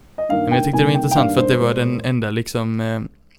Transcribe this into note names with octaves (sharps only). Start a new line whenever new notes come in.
D#5
G2 D#3 A#3 F5
G5
C3 D#3 G3 A#3 G#5
G5
G5
G2 D#3 G3 A#3 F5
C5
A#2 G#3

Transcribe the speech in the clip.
men jag tyckte det var intressant för att det var den enda liksom, eh,